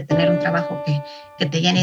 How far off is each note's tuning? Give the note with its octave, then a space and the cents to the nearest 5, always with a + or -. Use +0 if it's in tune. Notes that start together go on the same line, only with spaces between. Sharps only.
D4 -5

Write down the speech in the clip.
tener un trabajo que, que te llene